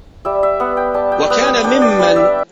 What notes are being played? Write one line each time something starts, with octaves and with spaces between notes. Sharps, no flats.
G3 E5
E5
B3 F#5
G5
G3 A5
G5
B3 F#5
G5
D4 G5
D5
G3 D5
E5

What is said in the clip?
وكان ممن